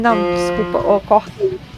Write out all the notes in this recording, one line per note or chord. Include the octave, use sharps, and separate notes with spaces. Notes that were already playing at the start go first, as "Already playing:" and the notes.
F3